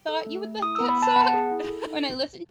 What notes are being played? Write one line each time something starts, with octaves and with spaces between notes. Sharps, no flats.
A4
A3
A3
E4 D#6
E6
B3
B5
B3 A5
B3 F#5
G#4
E4
A4
D#4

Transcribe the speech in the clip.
thought you would like that song when I listened